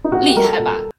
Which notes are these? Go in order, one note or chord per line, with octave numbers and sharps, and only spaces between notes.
D#4
A#2 F#4
G4
G3 A#4
A4
A#2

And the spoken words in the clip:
厉害吧。